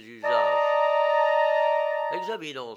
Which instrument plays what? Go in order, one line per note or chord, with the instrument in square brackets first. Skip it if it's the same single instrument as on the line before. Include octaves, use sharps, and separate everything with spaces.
[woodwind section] D5 D#5 A5 A#5